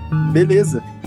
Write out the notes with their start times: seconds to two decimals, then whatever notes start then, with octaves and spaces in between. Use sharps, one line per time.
0.12 D#3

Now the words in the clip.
Beleza.